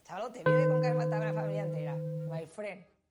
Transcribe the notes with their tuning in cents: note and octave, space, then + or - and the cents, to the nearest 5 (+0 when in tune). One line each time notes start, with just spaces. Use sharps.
D#3 +0 C5 -45